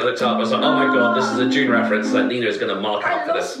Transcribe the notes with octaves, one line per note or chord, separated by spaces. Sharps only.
A3
C4 D#4 G4
A3
C4 D#4 G4
A3
C4 D#4 G4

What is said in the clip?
I looked up. I was like, oh my god, this is a ah! Dune reference that is going to mark out I for lost this.